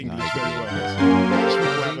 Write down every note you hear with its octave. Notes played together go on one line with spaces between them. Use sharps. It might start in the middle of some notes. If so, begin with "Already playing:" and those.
E5 A5 C6 F6 D7
G2 F#5 G6
F#2 A#3 C#4 A#4 G#5 C6
G4 A4 A#4 C5 F5
D6 E6 F6 G6 A#6 D7